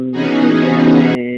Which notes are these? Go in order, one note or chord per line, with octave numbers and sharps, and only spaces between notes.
E3 B3 C#4 D#4 F#4 G#4